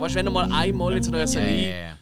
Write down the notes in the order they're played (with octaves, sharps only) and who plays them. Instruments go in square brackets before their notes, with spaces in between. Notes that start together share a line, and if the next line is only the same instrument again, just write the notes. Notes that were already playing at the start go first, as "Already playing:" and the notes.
Already playing: [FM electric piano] C4
C2
A#3
F#3
B2
C2
A#3
C2
C4
G#3